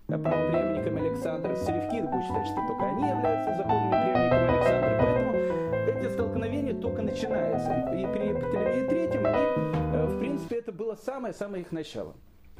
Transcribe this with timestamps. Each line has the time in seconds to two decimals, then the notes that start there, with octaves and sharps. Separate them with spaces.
0.09 D#3
0.25 E2 E5
0.31 B4 D#5
0.43 D#4
0.54 C5 E5
0.60 G3
0.76 A2 C5
0.93 A1
0.99 B4
1.10 B3
1.22 C5
1.27 E3
1.44 F#3 B4 D#5
1.61 G2
1.66 D#5 F#5
1.78 D#4
1.89 E5 G5
1.95 B3
2.06 G5
2.12 F#3 F#5 A5
2.29 G2 B5
2.34 F#5 A5
2.46 D#4
2.57 G5 B5
2.63 B3
2.79 G3 G5 B5
2.97 A2
3.02 F#5 A5
3.14 D#4 A5
3.25 E5 G5
3.30 C4
3.47 E3 E5 G5
3.64 A2
3.69 F#5 A5
3.81 D#4
3.92 E5 G5
3.98 B3
4.15 B2 D#5 F#5
4.31 B1 C5 E5
4.49 B1 B4 D#5
4.61 D#5
4.65 F#3 C5 E5
4.82 A2 C5 E5
4.99 B1 B4 D#5
5.16 A3 C5
5.33 F#3 C5
5.50 E3 B4
5.67 A2
5.73 C5
5.84 C4
5.95 G3 C5
6.18 G2
6.35 G1
6.52 A3
6.69 F#3
6.85 G2 C5
7.03 G1
7.08 C5
7.20 A3 F#5
7.31 C5 E5
7.36 E3
7.42 E5
7.53 B2 D#5 F#5
7.65 G5
7.70 C2 D#5 F#5
7.82 D#5
7.86 C2 C5 E5
8.04 A3 B4 D#5
8.20 E2 C5
8.28 B4
8.35 C5
8.38 E1
8.43 B4
8.55 F#3 D#5
8.66 C5
8.72 C3
8.88 F#3 C5
9.06 A2
9.11 C5
9.22 D#4 E5
9.33 B4 D#5
9.39 C4
9.56 D#3
9.73 D#2
9.90 B3
10.07 G3
10.23 E3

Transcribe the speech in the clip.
правопреемниками Александра, Селевкид будет считать, что только они являются законными преемниками Александра. Поэтому эти столкновения только начинаются. И при Птолемее III они, э, в принципе, это было самое-самое их начало.